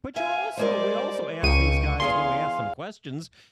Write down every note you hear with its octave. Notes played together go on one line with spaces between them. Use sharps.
E5 F5 G#5
G3 G#3 A#4 C5 D5
C#2 F5 G5 C#6 D#7
E2 G#4 F5 G#5 C6